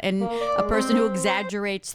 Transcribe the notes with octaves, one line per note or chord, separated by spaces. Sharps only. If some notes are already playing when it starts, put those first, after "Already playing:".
A#3
D5
G#3
C4
C5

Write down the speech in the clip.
a person who exaggerates